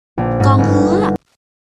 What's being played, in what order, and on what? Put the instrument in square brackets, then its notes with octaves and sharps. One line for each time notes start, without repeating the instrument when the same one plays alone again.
[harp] A#1
G#2
G1